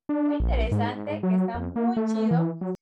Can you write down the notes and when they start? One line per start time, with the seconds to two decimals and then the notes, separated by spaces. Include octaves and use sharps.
0.09 D4
0.40 A#1
0.71 G#2
1.23 F#3
1.55 F2
1.76 A#3
1.97 A3
2.31 E3
2.61 F#3